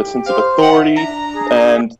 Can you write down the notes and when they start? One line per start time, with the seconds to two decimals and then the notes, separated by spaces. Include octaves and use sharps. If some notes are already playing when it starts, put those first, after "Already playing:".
Already playing: G4
0.26 C5 F5
0.60 E5 F#5
0.95 D4 A#5
1.31 G#4
1.65 E5